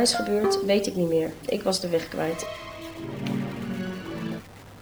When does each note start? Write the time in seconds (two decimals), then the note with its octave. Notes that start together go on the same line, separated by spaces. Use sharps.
0.14 F5
0.44 G4
2.02 D#5 E5 C6 C#6
2.57 E4
2.92 A#2 C#3 G3 A#3
3.51 F#3 C#5 F#6
3.93 E3 A3 E4 D5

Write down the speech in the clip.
is gebeurd, weet ik niet meer. Ik was de weg kwijt.